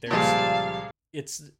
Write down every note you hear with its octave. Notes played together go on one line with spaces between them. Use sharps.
C#2 A#2 F3 G3 G#4 F5 A5